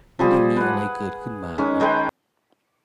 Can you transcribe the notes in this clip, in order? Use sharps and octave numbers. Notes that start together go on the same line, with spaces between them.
F3 G3 G#4
B4 F#5
D#3 G#3 C#4
D#3 G#3 B4 G5